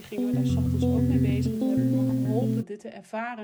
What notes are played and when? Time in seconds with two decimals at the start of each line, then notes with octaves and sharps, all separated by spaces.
0.18 B3
0.33 C3
0.49 F2
0.66 F2
0.82 B3
0.98 C3
1.14 C3
1.29 C3
1.46 A3
1.61 C4
1.77 B2
1.93 C4
2.09 B2
2.25 B2
2.42 A3